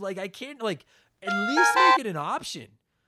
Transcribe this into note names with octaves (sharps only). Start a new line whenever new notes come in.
F5
A#4 G#5
C5 G5 A5 B5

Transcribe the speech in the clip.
Like I can't like at least make it an option.